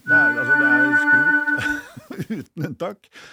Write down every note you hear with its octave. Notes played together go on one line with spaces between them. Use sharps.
D4 F#6